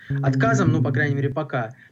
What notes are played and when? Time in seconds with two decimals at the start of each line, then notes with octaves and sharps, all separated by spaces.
0.10 C#3
0.28 C3
0.46 B2
0.65 A#2